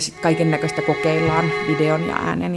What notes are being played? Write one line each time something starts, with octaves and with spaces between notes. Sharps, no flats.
F#4 G#4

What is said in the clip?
sitten kaiken näköistä kokeillaan videon ja äänen